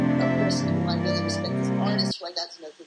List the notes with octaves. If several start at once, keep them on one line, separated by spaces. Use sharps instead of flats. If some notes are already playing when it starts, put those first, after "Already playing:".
Already playing: F2 C3 F3 A3 D4
E5
G2 E3 A#3
D5
C3 G3 A#3